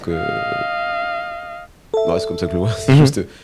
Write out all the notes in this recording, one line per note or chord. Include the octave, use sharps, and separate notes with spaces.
D#5 F5
A4 E5